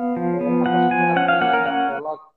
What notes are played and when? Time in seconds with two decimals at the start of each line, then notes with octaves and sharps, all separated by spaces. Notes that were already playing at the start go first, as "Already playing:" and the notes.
Already playing: B3 F5
0.16 F3
0.41 B3
0.66 F3 F#5
0.91 F3 G#5
1.16 C#4 F#5
1.28 F5
1.42 A#3 F#5
1.53 A#4
1.66 C#4 F#5